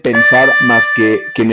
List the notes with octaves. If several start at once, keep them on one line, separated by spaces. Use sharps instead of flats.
D5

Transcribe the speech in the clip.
pensar más que, que en